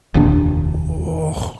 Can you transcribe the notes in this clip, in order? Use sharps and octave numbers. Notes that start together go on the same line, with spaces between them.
F1 D#2 A#2 D4